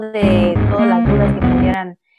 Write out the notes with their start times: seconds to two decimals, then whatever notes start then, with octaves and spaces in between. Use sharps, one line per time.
0.23 G#1 D#2 A2 G#3
0.55 D1 G#2
0.79 A#3
1.05 C2 C#3 G#3
1.40 E1 C2 F2 B3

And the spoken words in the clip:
De todas las dudas que pudieran